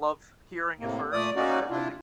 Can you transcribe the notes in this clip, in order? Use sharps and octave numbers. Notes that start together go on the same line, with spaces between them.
A2 C3 A#3
A#2 A3 D5 D#6
A#3 C#4 D#4 F#4 D5
C3 D4 E4 F4